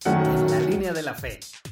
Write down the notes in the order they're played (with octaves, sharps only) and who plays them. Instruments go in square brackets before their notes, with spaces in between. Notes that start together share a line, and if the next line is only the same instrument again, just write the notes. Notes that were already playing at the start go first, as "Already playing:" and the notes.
[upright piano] F#2 D#3 F#3 A3 C#4 F#5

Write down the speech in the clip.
en la línea de la fe.